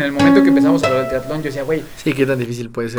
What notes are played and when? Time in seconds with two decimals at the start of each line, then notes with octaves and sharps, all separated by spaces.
0.19 C#4
0.83 E5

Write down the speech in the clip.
En el momento que empezamos a lo del triatlón, yo decía, güey, Sí, qué tan difícil puede ser.